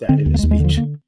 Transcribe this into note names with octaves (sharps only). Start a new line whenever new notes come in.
D3 C4
D#2
A#3
G#3
D#2
G#3
D3 F3
A#3